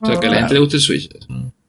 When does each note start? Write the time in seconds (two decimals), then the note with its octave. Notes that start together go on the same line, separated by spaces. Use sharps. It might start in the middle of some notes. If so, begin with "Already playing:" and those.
0.03 A3
0.12 F3
0.21 A#3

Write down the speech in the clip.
O sea, que a la gente le gusta el Switch.